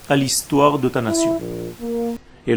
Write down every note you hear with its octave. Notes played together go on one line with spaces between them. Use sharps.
E4
A#1
A#3